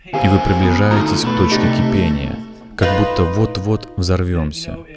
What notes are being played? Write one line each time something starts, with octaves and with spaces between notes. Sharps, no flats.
D#3 C4 G4 F5 G#5
B3
D2 A3 D#4 F4 F#4 A#5
B2 A3 B4
C3 D#4 G4 B4 D5
D#4 F4 B4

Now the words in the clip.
и вы приближаетесь к точке кипения, как будто вот-вот взорвемся.